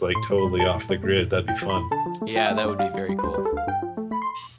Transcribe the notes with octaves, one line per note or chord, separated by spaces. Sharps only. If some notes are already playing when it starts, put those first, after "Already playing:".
A2 C6
G3
B5
G3
G3 A5
A2
G3
A3
A2
A2
A2 G5
F3
B5
A2
D3 A5
F3
A3
F3 G5
E5
A3
C5
G2 D5
G3 F5
G3
G3
B4
D2 C5
B4
G3
A4
D2 F5
G2 G5
F3
A3
A3 B5
C6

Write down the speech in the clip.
like totally off the grid. That'd be fun. Yeah, that would be very cool.